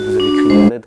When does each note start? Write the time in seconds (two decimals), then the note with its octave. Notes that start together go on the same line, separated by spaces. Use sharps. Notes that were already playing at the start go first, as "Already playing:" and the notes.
Already playing: F#4
0.20 D4
0.50 G#3 C5